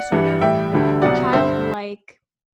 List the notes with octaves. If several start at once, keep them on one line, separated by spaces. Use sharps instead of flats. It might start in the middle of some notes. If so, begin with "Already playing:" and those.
Already playing: D5 F#5
G2 E3 G3
A2 E3 G3 E5 G5
D2 D3 G3
C2 B2 F#3 D5 F#5
G2 D3 G3 C5 E5